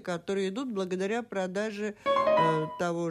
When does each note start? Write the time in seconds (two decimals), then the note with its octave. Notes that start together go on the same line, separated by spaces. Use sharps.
2.06 C#5
2.16 C6
2.27 D#5
2.37 B5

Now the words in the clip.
которые идут благодаря продаже э, того